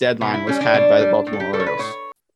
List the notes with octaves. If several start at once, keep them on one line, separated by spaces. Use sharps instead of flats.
B2 B3
E4
G3 C#4
D4
B2 D4
G3
A2
A4
G4
G3 A4
C#5
B4
A2 C#5